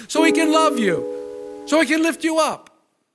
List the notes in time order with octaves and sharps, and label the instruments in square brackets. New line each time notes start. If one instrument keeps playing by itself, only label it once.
[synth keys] D4 G#4 B4